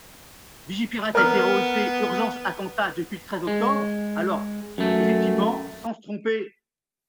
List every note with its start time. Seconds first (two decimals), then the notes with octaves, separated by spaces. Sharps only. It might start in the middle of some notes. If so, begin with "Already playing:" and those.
1.15 B3 A#4 F6
3.47 G#3
4.78 F#2 A3